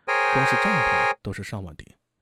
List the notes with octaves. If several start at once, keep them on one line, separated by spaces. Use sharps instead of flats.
G#4 A#4 C5 C#5 G5 G#5